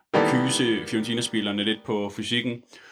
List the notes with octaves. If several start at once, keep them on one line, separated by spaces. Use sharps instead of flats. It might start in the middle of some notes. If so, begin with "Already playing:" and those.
D#3 E3 G3 A#3 B3 A4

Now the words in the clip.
og kyse Fiorentina-spillerne lidt på fysikken.